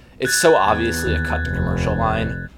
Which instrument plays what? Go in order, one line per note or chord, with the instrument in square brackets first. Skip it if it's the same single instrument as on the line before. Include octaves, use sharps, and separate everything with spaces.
[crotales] F#6 G#6 A6
[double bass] E2
[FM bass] D#2
[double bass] F1